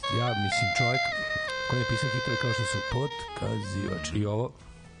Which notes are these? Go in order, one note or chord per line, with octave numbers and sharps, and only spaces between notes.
C#5
G5
F5
F5
F5
D#5
D#5
C5
A#4
A#4
G#4
A#4
C5
D#5